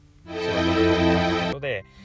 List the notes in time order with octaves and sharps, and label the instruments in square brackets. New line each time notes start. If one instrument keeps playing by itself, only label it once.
[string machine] F2 E4 A4 D#5 G5